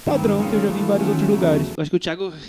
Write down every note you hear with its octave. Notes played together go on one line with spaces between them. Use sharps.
G2 D#3 G3 C4
D#3 G#3 C#4 F4
E3 A3 D4
D#3 F#3 A3 C#4 F4
E2 C#3 F#3 A3